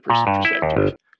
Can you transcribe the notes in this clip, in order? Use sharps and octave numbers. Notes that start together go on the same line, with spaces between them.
A#2
G2
E4
D#2
G1